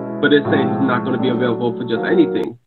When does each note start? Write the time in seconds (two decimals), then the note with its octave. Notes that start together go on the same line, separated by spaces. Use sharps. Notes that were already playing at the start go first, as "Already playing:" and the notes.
Already playing: B2 G#3 C#4 E4
0.45 A2 F3 G#3 C4
1.19 F#3 A3 D4
1.94 D#3 F#3 A#3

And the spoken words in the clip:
but they're saying he's not going to be available for just anything.